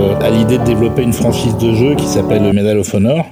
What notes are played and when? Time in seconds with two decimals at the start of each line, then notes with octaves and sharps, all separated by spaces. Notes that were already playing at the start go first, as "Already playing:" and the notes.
Already playing: D2 D3 F#3
0.09 D5
0.20 A4
0.25 B4
0.59 E1 D2 D3 D5
1.27 E1 E2 B2 F#3
1.94 D2 D3 F#3
2.29 E5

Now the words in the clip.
à l'idée de développer une franchise de jeu qui s'appelle le Medal of Honor.